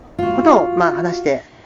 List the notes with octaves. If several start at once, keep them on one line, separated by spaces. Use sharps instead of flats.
F4 F#4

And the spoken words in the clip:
ことを、まあ、話して